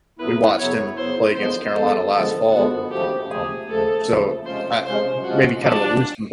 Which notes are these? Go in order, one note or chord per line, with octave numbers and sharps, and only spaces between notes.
F#2 C#3 F#3 B3 E4 B4
F#2 C#3 F#3 B3 E4 C#5
F#2 C#3 F#3 B3 E4 C5
F#2 D3 F3 G#3 B3 C5
F#2 D3 F3 G#3 B3 A4
F#2 D3 F3 G#3 B3 A4
F#2 D3 F3 G#3 B3 F#4
D#2 C#3 F3 A3 G4
D#2 C#3 F3 A3 G#4
D#2 C#3 F3 A3 A4
D#2 C#3 F3 A3
C3 F3 G#3 C#4 F4 C5
C3 F3 G#3 C#4 F4 C5
C3 F3 G#3 C#4 F4 F#4
C3 F3 G#3 C#4 D4 F4